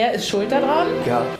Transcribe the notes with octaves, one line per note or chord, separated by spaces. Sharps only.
E3 B3 E4 G4 C5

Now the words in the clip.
Der ist schuld daran. Ja.